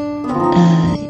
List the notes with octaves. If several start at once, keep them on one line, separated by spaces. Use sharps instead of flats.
B3
C4
F3
D#4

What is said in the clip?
呃，